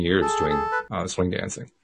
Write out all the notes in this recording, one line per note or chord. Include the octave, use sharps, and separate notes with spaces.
G#4 A4
A4
B4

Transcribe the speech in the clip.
years doing uh, swing dancing.